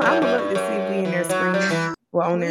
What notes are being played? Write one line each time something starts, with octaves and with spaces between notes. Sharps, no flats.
G2
F#2
F#2
G2
F#2
E3
F#3
G3
E3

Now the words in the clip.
I'm gonna look to see if we in there screaming. Well, on there.